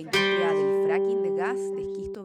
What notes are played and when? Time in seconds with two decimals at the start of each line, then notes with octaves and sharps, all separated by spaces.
0.13 G3 G5 C6